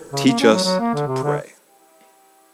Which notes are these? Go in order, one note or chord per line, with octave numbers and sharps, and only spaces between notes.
C#3
A#3
C#4
F#3
F#3
A#3
D3
C3
D3